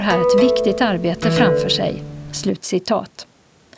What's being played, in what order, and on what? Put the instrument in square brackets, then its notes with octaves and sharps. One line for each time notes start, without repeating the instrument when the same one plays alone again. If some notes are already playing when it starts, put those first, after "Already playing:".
Already playing: [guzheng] F#3
B3
A3
E3
D3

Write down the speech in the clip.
här ett viktigt arbete framför sig. Slutcitat.